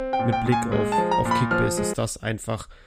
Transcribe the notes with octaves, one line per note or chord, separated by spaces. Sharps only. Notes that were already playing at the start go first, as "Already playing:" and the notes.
Already playing: C4
G5
A#2
G5
A#2
G#5
G#3
A5
F3
A#5
A#2
B5
F3 F6
G#3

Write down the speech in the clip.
mit Blick auf, auf Kickbase ist das einfach